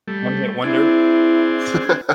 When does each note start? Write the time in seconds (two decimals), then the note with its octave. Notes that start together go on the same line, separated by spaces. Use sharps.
0.08 G3 A3
0.64 C4 D4 E4 G#4